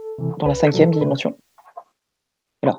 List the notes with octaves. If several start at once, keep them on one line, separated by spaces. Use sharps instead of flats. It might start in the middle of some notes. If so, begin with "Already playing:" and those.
Already playing: A4
C3 E3
C2 B4
A4
B2 F#3
A4
C3 B4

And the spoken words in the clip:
dans la 5e dimension.